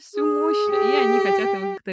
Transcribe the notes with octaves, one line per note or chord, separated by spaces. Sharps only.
G#4
G4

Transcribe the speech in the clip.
всю мощь, и они хотят его как-то